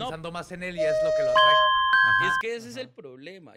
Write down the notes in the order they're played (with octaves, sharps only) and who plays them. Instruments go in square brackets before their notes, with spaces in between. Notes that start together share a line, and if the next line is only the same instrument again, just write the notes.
[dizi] D#5
[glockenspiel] C6 G#6 G7
[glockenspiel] G6 [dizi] G#6